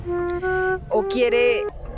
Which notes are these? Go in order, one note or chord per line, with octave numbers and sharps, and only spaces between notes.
F4
F#4
F#4
G4
G4
G#4